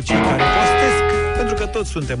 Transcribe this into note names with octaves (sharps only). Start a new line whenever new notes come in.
F#2 A2
G#4 F#5